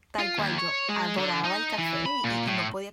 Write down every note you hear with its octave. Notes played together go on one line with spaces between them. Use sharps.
F4
D#2
C#5
G#3
D3
D#4
E3
B5
A#2
A2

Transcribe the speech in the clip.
tal cual. Yo adoraba el café y, y no podía